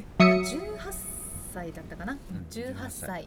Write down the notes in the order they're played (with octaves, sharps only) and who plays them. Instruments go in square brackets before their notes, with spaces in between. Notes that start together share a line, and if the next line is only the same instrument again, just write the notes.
[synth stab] F#3 E5 D#6 C#7